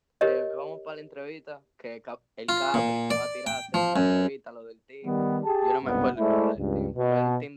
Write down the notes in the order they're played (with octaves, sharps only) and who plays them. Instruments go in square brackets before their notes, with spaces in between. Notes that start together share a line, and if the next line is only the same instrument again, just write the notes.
[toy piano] G4 A#4 C#5 D#5
[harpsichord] F4
A#2
D5
G5
F3
F#2
[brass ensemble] D#3 G3 B3
G4 G#4 A5
F#1 B1 G2 C3 G#3 B3
G#3 A3 E4 C5 D5 E5
C#2 G2
B2